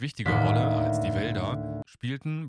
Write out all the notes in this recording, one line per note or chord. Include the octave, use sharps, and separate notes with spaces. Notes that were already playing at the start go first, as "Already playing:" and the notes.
D2 A2 D#3 A#3 B6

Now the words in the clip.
wichtige Rolle als die Wälder spielten